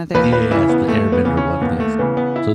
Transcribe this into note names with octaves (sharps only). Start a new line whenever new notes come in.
D#2 B4
B4
C#3 E3 E4
B3
D#2 A3
B3
C#3 E3 B3
C#4
D#2 B3
A3
C#3 E3 B3
B3
E4